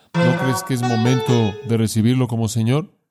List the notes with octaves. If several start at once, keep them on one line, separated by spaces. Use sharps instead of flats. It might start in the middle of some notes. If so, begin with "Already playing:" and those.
E3
F#3
F#4
A4
G#4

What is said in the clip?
¿no crees que es momento de recibirlo como Señor?